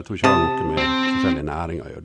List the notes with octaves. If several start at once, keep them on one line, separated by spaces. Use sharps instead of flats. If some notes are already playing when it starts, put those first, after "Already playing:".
C3 A5 D#6
C4